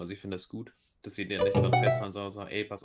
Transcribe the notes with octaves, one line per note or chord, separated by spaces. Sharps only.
B4 D5
G2 B2 D3
F#5
E5